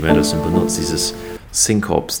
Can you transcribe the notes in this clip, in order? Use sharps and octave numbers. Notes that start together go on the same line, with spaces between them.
A3 D4
F3 A3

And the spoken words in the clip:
Mendelssohn benutzt, dieses Syncops,